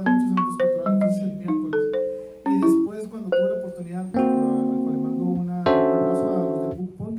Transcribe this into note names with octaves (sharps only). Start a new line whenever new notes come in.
B3
C#6
C5
G3
D#5
D#4
A4
C5
C#4
E4
C5
A#3 C4 F#4
C#4 D4 F#4 A4 C5 E5